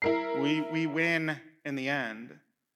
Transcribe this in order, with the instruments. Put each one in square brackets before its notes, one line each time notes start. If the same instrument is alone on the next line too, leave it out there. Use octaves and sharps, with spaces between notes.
[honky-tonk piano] E4 A#4 C7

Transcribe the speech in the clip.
We, we win in the end.